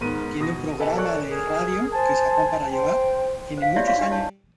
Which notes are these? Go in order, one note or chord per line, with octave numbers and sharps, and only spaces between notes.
G#2 D#3 B3 A#4 D#7
B2 D#6 A#6
G4 A4 B4 D#5 G#5 A5
A4 A#4 C#5 D5 C#6 F#6
G#4 A#4
C5 G#5 A5
C5 G5
C5 F5
E4 F#4 G4 C#5 D5 E5
F5 C6 C#6
D4 G4 D#5
C#5 A5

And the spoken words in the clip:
tiene un programa de radio que es Japón para llevar, tiene muchos años